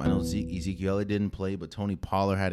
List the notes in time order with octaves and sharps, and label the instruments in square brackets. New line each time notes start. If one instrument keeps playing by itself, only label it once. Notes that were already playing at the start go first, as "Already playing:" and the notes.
[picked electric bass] D1 E3 B3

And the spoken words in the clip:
I know Ezekiel didn't play, but Tony Pollard had